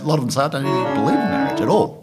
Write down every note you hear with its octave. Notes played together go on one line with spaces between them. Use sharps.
F#3 E4
D4
C#3
C#4
D3 C#4
A3
C#4
D#4
E4
D#4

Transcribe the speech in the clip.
A lot of them say I don't even believe in marriage at all.